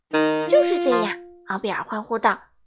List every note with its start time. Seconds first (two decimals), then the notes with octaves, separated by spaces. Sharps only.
0.13 D#3 D#4
0.50 F4
0.91 F3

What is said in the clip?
就是这样，奥比尔欢呼道